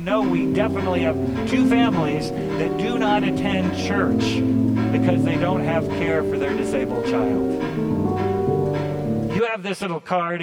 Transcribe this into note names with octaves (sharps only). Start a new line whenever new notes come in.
C4
D#3
G3
F#2
G4
F#3
C4
C3
A#2
A3
C4
A#2
D#3
F#3
A#3
D#3
G3
D4
F#4
G3
C4
D#3
F#3
F#2
D4
F#3
A#3
C3
A2
A3
C4
A2
D#4
F#3
C4
D3
D4
F#3
A3
F#2
G3
D4
G4
G3
F#4
A3
D4
A#2
A#4
C4
G4
F#3
D#4
D#3
A3
G2
F#4
G3
A#3
D3
D4
F#3
A#3
A2
A#4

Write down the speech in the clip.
know we definitely have two families that do not attend church because they don't have care for their disabled child. You have this little card.